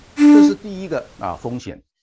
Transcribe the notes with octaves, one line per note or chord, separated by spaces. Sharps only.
D4